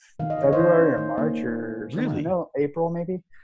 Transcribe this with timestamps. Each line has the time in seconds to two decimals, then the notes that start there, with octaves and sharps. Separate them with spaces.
0.19 D#3 F5
0.30 D#5
0.39 D#3 C#5
0.52 C5 D#5
0.59 D#3
0.78 C#4
0.98 D#3
1.18 A#3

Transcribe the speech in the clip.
February or March or really? no April maybe